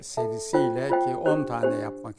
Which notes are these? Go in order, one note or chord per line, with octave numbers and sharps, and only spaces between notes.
A4 E5 A5
F4 C5 G5
F4 C5 G5
D4 G4 C5
D4 G4 C5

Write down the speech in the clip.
serisiyle ki 10 tane yapmak